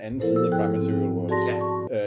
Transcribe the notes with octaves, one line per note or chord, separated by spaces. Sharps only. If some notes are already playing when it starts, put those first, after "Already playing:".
F3 B3 E4 A4 A#4 C5
E6
G#2 G#4 G5 F#6
C4
F#4 G#4 D5 A5 C6 A#6
A5 C#6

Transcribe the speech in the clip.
anden side af Prime Material Worlds Ja.